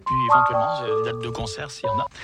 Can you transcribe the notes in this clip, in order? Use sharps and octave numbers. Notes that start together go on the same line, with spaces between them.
C6
D5 A5 C#6 D#6 F6
D5 G5 C#6
A4 D6
C#5 B5